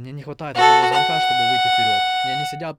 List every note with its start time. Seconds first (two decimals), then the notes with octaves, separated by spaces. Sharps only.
0.55 F#4 A4
0.93 F#5